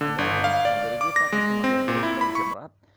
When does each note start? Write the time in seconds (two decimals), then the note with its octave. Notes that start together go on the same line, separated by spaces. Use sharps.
0.01 D3
0.18 G1
0.44 F5
0.65 D5
1.01 D6
1.16 A#6
1.32 G#3
1.64 C4
1.88 A#2
2.03 E4
2.21 B5
2.35 C#6